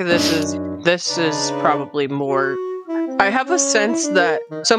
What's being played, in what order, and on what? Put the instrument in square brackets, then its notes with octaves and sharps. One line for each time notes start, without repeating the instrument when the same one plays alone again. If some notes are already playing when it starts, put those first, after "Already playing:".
[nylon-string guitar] F#2 D4 D#4
[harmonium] C#3 D4 D#4 B4 D5
[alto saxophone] F#4
E4
C4
C#4
E4
D4
A#4
D#3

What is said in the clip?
this is this is probably more. I have a sense that so